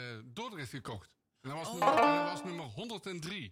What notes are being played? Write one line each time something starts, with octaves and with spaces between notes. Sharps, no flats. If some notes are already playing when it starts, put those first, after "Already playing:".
G#3
C#4
D#4
A#3
D4